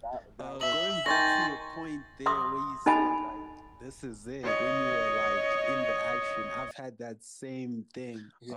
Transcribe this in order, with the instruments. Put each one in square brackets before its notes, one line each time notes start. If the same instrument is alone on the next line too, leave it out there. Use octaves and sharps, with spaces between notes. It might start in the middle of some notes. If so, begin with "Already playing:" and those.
[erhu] E5 [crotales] F#7
[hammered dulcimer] D#3 C6 C#6 [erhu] G#5 [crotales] G6 A6 A#6
[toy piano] E5 C6 D6 D#6
D#4 A4 D#5 G#5 B5
[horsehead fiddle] C#5 D#5